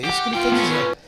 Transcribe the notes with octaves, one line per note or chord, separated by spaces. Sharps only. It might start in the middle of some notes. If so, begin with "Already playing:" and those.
G4 F#5
A#2 F4 G5
A2 B3 C#4
F4 B4 C#6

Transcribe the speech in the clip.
É isso que ele está dizendo.